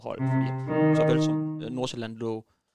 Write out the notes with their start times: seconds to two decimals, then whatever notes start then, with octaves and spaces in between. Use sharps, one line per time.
0.19 C3
0.67 D#3